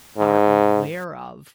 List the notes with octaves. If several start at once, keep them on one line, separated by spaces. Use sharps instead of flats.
G#2